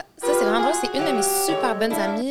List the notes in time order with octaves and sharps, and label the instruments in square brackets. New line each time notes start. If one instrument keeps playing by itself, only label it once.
[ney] F4 [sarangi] G4 [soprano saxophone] B4
[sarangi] F#4 [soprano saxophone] G#4
[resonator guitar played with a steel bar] F#3 C#5 [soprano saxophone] G4 [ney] F5
[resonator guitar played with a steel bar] E3 C#5 [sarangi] G#3 [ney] A4
[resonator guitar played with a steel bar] D4 [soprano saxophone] E4 [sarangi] E5 [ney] F5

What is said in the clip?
ça c'est vraiment drôle, c'est une de mes super bonnes amies.